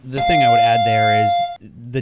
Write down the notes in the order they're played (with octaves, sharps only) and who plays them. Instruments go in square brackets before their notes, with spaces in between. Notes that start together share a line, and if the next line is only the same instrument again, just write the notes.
[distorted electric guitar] F5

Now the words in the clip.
the thing I would add there is the